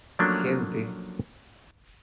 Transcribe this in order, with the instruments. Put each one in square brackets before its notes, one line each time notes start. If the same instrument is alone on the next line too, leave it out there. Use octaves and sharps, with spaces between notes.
[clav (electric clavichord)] F3 F#3 A3 A#3 C#4 D4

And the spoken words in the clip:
gente